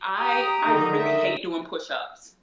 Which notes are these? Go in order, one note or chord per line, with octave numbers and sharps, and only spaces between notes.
G4 A#5 D#6
D3 D#3 D#4
E5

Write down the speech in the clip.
I I really hate doing push-ups.